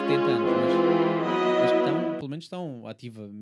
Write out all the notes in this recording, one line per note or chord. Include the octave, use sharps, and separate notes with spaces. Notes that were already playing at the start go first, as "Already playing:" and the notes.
Already playing: G#3 C#4 F4
E3 G#3 C4 F4
F#3 B3 E4 D#5